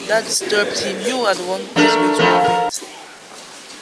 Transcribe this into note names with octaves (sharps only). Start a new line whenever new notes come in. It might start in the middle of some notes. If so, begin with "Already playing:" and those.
A3 D4 A#4
F2 A3 A#4
A#4